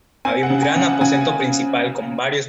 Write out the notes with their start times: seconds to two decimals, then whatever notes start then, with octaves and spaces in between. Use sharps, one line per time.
0.25 C4 G#5
0.43 F#5
0.50 C#3
0.62 G#5
0.76 C#3
0.81 F#5
1.01 C#3 G#5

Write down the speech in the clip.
Había un gran aposento principal con varios